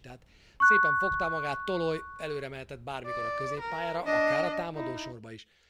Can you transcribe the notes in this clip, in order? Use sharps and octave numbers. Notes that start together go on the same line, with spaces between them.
C#6 F#6
D5
A#4
D4 D#5
D#4 E4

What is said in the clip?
Tehát szépen fogta magát, toloj, előre mehetett bármikor a középpályára, akár a támadósorba is.